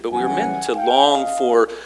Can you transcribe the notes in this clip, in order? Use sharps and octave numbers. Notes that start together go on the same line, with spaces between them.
F#2 C#3 E3 G3 F#5 G#5
F5 G5
D#5 F5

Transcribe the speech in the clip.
but we were meant to long for